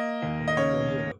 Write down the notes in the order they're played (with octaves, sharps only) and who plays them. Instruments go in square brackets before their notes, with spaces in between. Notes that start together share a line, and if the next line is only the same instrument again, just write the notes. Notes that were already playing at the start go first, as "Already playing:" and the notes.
Already playing: [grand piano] A#3 D#5
D#2
D#5
C#3 C#5